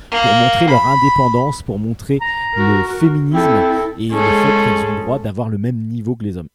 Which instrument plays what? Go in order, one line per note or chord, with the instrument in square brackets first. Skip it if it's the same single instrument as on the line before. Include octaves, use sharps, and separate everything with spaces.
[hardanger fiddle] A#3
B5
[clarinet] A#5
[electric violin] F#4 A#4
[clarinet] C4 [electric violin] E4 A4
[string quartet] G#3 C#4 G#4 A4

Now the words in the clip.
pour montrer leur indépendance, pour montrer le féminisme et le fait qu'elles ont droit d'avoir le même niveau que les hommes.